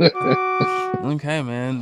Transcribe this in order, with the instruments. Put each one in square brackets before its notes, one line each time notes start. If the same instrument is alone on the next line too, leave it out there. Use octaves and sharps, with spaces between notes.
[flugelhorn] F#4 [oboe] D6